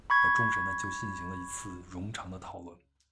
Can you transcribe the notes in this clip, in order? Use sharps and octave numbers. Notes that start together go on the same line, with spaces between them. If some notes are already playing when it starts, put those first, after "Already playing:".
B5 C#6 G#6